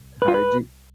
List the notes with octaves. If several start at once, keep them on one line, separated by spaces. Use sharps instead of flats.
B4
F4
B4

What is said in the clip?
hard,